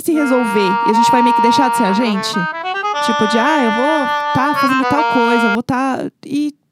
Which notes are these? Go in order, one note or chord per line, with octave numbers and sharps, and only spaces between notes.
A#3
A#3
F#3
G3
G#3
A3
D#4
E4
F#4
G4
G#4
D4
C#4
C4
B3
A#3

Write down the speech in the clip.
se resolver e a gente vai meio que deixar de ser a gente. Tipo de, ah, eu vou tá fazendo tal coisa, eu vou tá e